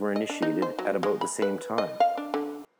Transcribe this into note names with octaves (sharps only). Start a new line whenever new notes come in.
D#5
D4
D#4
C5
F#3
G#3
B5
B4
D#5
F5
D4
D3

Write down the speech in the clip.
were initiated at about the same time.